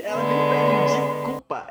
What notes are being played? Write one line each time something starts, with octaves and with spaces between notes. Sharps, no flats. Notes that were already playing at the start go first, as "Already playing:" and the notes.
D3 G#3 B3